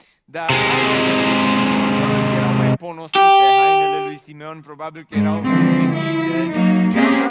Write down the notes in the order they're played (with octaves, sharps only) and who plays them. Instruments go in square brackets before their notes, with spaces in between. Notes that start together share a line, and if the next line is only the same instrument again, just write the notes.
[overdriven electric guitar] C3 G#3
G4
[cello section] G#2 G#3
D3 E3 F3 G#3 C4
F3 E4
F#3 A#3 D#4
G#3 A#3 C4 C#4 G4 G#4